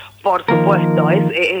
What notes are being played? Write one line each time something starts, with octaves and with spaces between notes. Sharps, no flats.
D#3 F3 A#3 A#4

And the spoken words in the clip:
Por supuesto, es,